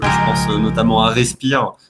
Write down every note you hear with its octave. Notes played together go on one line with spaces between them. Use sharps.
B1 C#3 F3 G#3 G4 A#4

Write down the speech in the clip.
Je pense notamment à Respire,